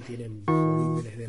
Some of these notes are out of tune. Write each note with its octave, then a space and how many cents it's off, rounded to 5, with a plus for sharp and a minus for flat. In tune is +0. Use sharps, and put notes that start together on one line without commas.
D#3 +40 F4 +40 C#6 -25